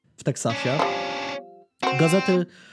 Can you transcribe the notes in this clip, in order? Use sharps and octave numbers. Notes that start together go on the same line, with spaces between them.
C#4 D4
F3 G3
C4 F#4 C5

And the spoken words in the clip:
w Teksasie. Gazety